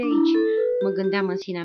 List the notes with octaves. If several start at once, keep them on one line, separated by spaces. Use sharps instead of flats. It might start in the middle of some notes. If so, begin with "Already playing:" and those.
D4
E4
A4
B4
G4
G4
G4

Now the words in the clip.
aici? Mă gândeam în sinea